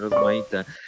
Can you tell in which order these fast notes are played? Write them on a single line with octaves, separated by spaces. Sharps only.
D5 C#6 C5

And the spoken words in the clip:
rozmaite